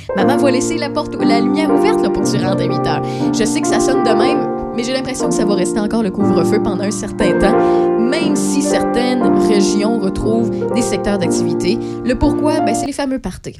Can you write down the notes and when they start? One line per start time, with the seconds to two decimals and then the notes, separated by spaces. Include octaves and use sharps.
0.09 C5
0.19 A#2 A#3 D4 F4 A#4
1.19 D3 G3 D4 G4
1.65 G4
1.69 F4 A#4
2.19 C3 A#3 D4
2.45 D5
2.52 C5
2.61 A#4
2.69 G4
3.20 D3 A#3 D4
3.63 F4
3.70 G4
3.94 G4
4.07 F4 A#4
4.20 D3 A#3 D4 G4 C5
5.20 F3 A#3 D4 F4 A#4
6.20 A#2 G3 D4 G4
7.20 F3 A#3 D4 C5
7.30 A#4
7.42 G4
7.53 F4 A#4
8.21 D3 G3 D4
8.64 D5
8.70 G4 C5
9.20 D3 G3 A#3 D4 F4 A#4
10.21 A#2 G3 C4
10.61 A#4
10.71 G4 C5
11.21 A#2 A#3 D4
12.21 A#2 A#3 D4
12.45 D5
12.58 F5